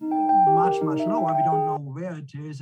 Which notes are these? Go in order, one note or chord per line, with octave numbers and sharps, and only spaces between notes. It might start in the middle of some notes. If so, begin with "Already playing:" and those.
Already playing: D#4
G5
G5
G4
A#4
D#4
E5
G5
G5
G#4